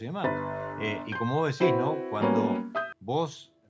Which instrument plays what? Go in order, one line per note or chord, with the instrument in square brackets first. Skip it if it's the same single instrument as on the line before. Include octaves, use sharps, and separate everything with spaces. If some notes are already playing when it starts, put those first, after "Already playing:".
[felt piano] G1 B4 A6
C6 G6
C4 E4 F#4 B4
F#3 G3 A#3 B3 C#4
E5 D#6 G6